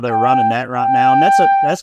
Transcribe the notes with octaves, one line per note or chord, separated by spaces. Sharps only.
G5
G5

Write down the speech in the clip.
they're running that right now, and that's a that's